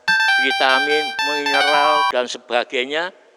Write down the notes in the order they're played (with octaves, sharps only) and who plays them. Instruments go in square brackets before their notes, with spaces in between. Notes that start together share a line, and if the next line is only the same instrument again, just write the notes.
[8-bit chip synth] A5 [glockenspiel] G6
[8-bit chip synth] A5
G5
G5
G5
G5
A5
A5
G5
F#5
G5
[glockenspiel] B5
C#6
B5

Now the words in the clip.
vitamin, mineral, dan sebagainya,